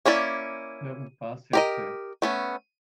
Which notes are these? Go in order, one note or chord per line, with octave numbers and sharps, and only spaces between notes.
A#3 C#4 E4 D5
G4 A#4 D#5
A3 B3 C#4